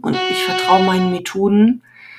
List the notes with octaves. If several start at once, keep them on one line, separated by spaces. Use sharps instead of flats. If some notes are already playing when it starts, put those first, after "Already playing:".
F#4